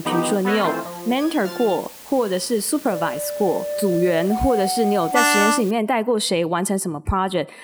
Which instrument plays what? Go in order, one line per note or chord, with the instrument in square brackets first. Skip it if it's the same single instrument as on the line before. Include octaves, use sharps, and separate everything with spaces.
[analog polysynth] D#3 F3 B3 D#4 G4
B3 A4 B4 C#5 D#5
E3 A3 C4 F4 C5
F3
G#6
F3 F6 A6
[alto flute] D5
F#5
[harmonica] D4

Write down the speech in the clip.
比如说，你有 mentor 过，或者是 supervise 过组员，或者是你有在实验室里面带过谁完成什么 project，